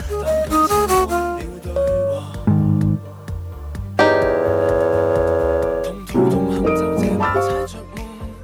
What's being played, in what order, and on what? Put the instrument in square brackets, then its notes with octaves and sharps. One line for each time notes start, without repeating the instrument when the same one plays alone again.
[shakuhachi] G#4
D#5
D#4
G#4
F#4
F4
[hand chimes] C#5
[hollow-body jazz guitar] G#2 D#3
[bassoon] E2 [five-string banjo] D#4 G4 [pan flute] C#5
[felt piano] A2 C3 F#3 C#4 E4 F#4
F#2 G3 C#4 A#4 G5
F1 D#4 A#4 D#5 D#6 D7
F#1 G2 A#2
A5 B5 D6 E6 F6 A6
G4 C5 F5 C#6